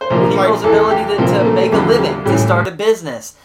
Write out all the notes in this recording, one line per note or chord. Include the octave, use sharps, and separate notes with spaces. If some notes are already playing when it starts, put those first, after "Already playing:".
C5
A#1 A#2 F3 A#4
E2 E3 A4
G4
A#1 A#2 F3 C4
A#3
A3
E2 D3 F3 G3
G3
A1 A2 E3 G3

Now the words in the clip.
We're People's like, ability to, to make a living, to start a business.